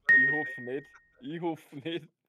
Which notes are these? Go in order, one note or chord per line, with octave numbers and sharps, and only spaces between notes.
A#6